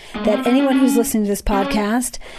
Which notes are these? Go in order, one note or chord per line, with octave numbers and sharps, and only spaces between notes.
G#3
A#3
C4
C4
C#4
C#4
C4
C#4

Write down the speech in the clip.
that anyone who's listening to this podcast